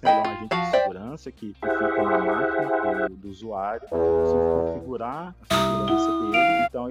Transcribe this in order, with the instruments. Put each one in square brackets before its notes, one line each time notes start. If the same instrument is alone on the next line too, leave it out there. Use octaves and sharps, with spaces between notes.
[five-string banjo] E4 D#5 G5 B5
F4
F3 F#4 F5 A5
C5 D5 E5 G5
[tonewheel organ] E4 G4 G#4 C5 E5 F#5
[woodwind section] E2
[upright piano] C2 A#5 [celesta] E5 [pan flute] D#6
[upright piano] E4 F#5 G7
[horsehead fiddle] F5 [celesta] D7 F7